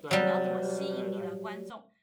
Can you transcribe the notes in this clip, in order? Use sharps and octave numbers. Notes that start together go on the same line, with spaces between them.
F#3 G3